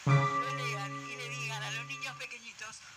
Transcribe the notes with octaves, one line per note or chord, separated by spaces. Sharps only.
C#3 D6 B6